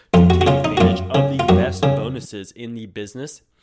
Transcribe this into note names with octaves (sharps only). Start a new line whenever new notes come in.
F2 F4
F#4
F#4
C#3 F4
D#4
F#4
F#2 F4
C#3
F4
F#2 F#4
C#3